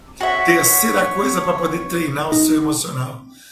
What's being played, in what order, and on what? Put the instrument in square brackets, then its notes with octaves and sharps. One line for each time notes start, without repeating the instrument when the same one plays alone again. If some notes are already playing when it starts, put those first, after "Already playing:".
[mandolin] F#4 E5 [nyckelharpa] C#5
[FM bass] D#4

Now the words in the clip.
Terceira coisa para poder treinar o seu emocional.